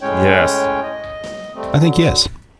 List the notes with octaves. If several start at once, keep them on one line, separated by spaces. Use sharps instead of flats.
A2 G#3 C#4 C#5 G5
D#5
G3 A3 C4
D3 F#3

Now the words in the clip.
yes. I think yes.